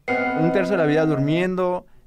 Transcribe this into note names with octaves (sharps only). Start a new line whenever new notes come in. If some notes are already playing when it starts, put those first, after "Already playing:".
B3 C4 D#5 F#5 F6 C7 C#7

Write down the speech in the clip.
un tercio de la vida durmiendo,